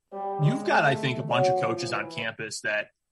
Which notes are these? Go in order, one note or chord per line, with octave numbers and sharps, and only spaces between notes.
G3
G#3
A3
F#3
F3
E3